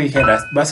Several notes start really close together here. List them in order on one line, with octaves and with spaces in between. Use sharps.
F#6 D#7 E6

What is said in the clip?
dijeras, ¿vas